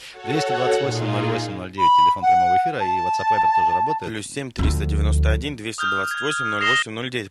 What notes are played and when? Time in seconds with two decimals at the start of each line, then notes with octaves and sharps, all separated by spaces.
0.11 F#4 A4 C#5 F#5
0.78 A#2 D#4 F4 G#4
1.78 B5
2.22 F#5
2.80 A5
4.59 D2 F3
5.78 D#6 F6 G6
6.11 G#6
6.60 D#6 A#6 C7 E7 G7